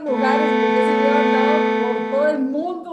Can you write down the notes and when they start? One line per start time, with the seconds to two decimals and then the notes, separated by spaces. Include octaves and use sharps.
0.11 A3 B3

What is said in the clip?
lugares, porque ese video ha andado por todo el mundo,